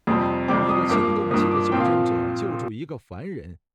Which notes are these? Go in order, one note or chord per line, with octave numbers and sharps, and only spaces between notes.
F2 C3 G3 C4 D#6
F2 C3 G3 C4 D6
D#6
G2 F3 A#3 D6
G2 F3 A#3 D#6
D6
A#2 F3 C4 G5
F5